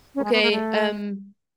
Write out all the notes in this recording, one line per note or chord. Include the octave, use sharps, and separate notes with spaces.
C#4
G#3
B3
A#3
A3